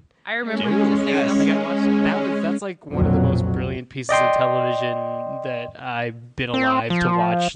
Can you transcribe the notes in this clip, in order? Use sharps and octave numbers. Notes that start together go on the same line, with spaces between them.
G#3 C#4
B1 F2 A#2 F#3
D5 D#5 G5 C6
C4
F3